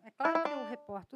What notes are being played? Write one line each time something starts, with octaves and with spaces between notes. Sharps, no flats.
E4
E4
D4